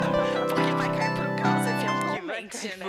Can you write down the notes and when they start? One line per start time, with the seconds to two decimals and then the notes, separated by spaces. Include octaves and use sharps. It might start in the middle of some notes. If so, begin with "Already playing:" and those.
Already playing: C3 E3 G3 D4 B4 C5
0.14 D5
0.36 E5
0.57 C3 E3 G3 D4 B5
1.01 A5
1.44 C3 E3 G3 D4 F#5
1.67 A5
1.88 C6